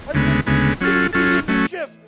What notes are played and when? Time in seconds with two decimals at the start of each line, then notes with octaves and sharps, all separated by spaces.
0.14 D2 C#3 G#3 B3
0.46 D2 C#3 G#3 B3
0.81 F#3 C#4 F4 A4
1.13 F#3 C#4 F4 A4
1.48 F#3 A3 C#4